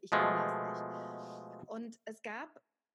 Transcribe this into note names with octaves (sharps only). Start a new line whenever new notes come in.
B2 F3 G#3 A3